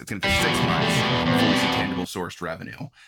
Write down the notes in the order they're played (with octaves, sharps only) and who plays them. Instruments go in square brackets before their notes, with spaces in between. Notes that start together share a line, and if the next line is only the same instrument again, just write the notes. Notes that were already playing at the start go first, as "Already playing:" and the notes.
[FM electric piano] E3 [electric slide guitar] G3
[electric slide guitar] B2 [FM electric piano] F3
[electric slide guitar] E2 [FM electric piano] G3
[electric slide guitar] E2 [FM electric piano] G#3
[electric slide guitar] G3 [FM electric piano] A3
[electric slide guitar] B2 [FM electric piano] A3
[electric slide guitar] E2 [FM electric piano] B3
[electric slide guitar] E2 [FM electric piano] C4
[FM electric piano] B3
[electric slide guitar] G3
B2
E2